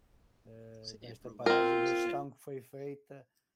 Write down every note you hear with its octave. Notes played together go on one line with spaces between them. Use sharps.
C4 F4 A#4